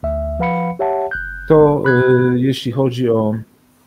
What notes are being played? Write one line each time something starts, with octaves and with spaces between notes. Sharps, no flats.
D2 E5
F3 B4 F5 F#5 B5 C#7
G4 C#5 E5 F#5 A5
G1 F#6 G6
B5 F#6 G#6